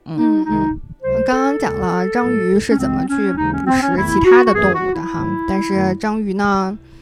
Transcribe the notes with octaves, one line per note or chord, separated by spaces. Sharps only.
D#4
C2 C3 D#3 G#3 D#4
C#2 C3 F#3 C5
A4
D#2 C#3 G#3
A2 F#3 A3
C#4
C#2 C#3 E3 G#3 C4
C#4
D#2 C#3 E3 G#3 D#4
C#4
C4
C#4
E2 D#3 A3 E4
F#4
F#4
F#2 E3 A3 G#4
F#4
E4
G#2 D#3 F#3 A3
F#2 D#3 A3